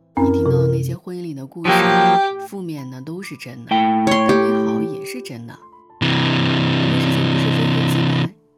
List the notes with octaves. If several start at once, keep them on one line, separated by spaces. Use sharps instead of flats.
F#2 C4 C#4 A#4
C3
F3 F#3 A#3 G4 G5
A2 G5
C#5 C6
G4
C3 E3